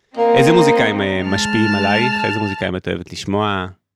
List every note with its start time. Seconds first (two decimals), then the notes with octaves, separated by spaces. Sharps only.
0.17 A#3 C4 D#4
1.24 G#3 A5 F6